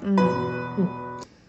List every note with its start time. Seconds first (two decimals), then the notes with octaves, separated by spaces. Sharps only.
0.18 E2 B2 F#3 B4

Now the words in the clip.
嗯嗯。